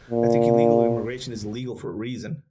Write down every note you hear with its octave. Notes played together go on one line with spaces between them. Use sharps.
A#2